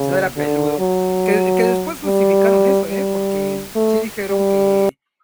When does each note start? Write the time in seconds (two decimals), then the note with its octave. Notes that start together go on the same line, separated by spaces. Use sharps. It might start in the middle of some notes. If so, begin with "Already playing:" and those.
Already playing: C#3
0.37 D3
0.79 F#3
2.05 G3
2.90 G3
3.75 A3
4.31 G3